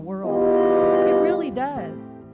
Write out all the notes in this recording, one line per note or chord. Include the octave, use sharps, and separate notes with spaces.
E2 G3 B3 F4 G4 D#5